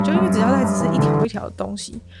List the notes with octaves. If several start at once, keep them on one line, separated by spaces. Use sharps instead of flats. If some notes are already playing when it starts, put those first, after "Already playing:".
Already playing: G2
F#2
G2
G2
E3
D3